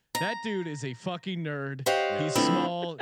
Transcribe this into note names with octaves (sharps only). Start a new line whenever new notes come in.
A#5
G4 C5 C#5 D#5 F5 F#5
D3 E3 F3 A3 C4 E4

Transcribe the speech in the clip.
That dude is a fucking nerd. Yeah. He's small